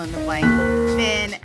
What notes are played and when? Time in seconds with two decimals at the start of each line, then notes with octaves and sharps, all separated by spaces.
0.16 D#4
0.42 D#2 F#6 B6
0.58 A#4 C5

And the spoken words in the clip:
in the blank, then